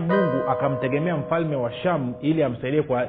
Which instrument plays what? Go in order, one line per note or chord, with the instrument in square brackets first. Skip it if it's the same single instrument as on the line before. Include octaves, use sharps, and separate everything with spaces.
[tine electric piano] B4 D#5 B5 C6 G6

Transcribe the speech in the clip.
mungu akamtegemea mfalme wa sham ili amsaidie